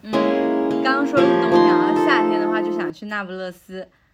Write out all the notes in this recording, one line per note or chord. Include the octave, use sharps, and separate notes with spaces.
G#3 A#3 C#4 E4
A#3
F3 A#3 G4 C#5
F3 D#4 C6
A4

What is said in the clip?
嗯，刚刚说的是冬天啊，夏天的话就想去那不勒斯。